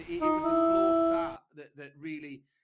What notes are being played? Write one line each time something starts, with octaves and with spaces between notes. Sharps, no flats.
D#4
E4